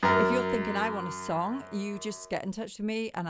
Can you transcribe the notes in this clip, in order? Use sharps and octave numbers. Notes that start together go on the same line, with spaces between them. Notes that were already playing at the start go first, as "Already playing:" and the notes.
F#2 A#4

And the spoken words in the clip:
if you're thinking, I want a song, you just get in touch with me and